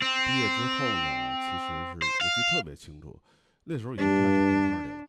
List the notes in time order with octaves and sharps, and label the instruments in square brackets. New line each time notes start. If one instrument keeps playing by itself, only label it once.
[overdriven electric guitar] C4
C5
F5
[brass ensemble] G2 [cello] D4